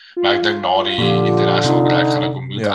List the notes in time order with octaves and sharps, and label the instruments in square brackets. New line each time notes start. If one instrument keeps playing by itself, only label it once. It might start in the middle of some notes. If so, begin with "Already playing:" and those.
[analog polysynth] F4
[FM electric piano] A#2 F3 [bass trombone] D3 [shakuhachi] G4
[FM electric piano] C3 [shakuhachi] D#4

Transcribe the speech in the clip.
maar ek dink na die international break gaan ek hom moet Ja.